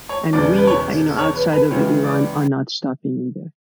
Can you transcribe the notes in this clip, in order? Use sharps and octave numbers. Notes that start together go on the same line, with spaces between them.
C#5
E1 E2 C#3 E3 D5
B4
C#5
C#5
B4
B4
C#2 C#3 E3
D5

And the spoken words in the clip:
And we, you know, outside of Iran are not stopping either.